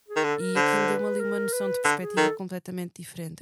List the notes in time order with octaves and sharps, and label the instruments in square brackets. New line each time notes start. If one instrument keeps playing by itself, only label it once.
[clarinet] G#4
[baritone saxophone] D#3
[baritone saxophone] D3 [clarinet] A4
[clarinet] A#4
[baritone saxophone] D3 [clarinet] C5
[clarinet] B4
A#4
B4
[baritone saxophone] D3
[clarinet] G#4
[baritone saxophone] D#3 [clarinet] A4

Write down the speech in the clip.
E aquilo deu-me ali uma noção de perspectiva completamente diferente.